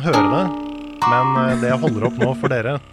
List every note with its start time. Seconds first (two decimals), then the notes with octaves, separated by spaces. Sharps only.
0.13 D4 G#4 A#4
1.02 F#4 A#5 C6 D6
1.36 A#3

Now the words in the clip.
høre det, men eh, det jeg holder opp nå for dere,